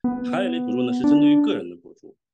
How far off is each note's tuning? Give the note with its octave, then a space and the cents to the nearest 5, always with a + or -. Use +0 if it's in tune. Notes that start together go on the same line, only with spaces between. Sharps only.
B3 +10
D4 -5